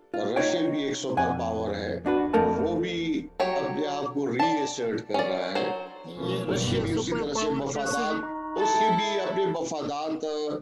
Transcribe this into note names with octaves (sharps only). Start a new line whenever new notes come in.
F4
D#4 C#5 G5
F2 F#5 G#5
D4 F#4 B4
F2 A3 A4 A#4 A5
F#3 G4 C#5
D5 A5
C#4 D5
F#3 C5
B2 E3 F3 A3 A#3 C#4
F#1 G2 B2 G3 A#3 B3
C#6 F#6
D#4 D#5 A#5
E4 G#4 A4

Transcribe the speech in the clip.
رشیا بھی ایک سپر پاور ہے۔ وہ بھی اپنے آپ کو ری ایسرٹ کر رہا ہے۔ اس کی بھی اسی طرح سے مفادات اس کی بھی اپنے مفادات